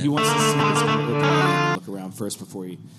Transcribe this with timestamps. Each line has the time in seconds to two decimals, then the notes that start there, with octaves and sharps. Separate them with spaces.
0.17 D3 A3
0.29 A#3
0.40 A3
0.60 A3
0.64 G#3
0.76 A#3
0.88 A3
1.11 D3
1.23 C#4
1.30 E4
1.35 D#4
1.41 F#4
1.46 F4